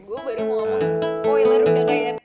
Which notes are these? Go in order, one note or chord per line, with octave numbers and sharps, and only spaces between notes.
E4
A3
A4
E3
E4
A3
B3
E3
D4